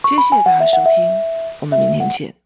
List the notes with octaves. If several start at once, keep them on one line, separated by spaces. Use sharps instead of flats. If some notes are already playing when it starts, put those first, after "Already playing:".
C#6
B5
G#5
F#5
E5
F#5
E5
E5
F#5